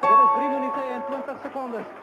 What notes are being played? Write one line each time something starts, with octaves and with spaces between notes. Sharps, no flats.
C#5 A5